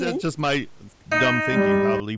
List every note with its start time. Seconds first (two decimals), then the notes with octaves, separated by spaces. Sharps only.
1.12 D#4
1.50 G3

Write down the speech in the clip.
that's just my dumb thinking, probably.